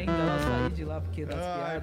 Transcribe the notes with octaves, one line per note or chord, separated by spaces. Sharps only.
E3
D3
B2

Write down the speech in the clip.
ainda lá sair de lá porque piadas.